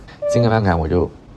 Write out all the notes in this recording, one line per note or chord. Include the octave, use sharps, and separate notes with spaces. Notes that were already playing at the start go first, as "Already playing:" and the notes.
D5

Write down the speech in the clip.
紧赶慢赶我就